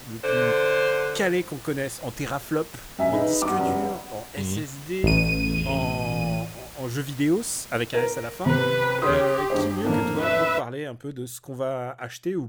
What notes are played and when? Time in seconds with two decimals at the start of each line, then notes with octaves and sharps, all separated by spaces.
0.24 D3 C5
2.98 F#2 E5 G#5
3.13 D#4 G#4 B4 B5
3.42 G2 B3 D6
3.57 F1 F#2
5.03 A1 D#7
7.95 A#4
8.46 C3 B4
9.02 G4 C6 D#6
9.50 G2 G#4 C5
9.85 F2 A2 A#3 D4
10.19 B4 E5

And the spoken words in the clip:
le plus calé qu'on connaisse en teraflop, en disque dur, en Mhm. SSD, Mmh. en, en, en jeux vidéo, avec un S à la fin. Euh, Qui mieux que toi pour parler un peu de ce qu'on va acheter ou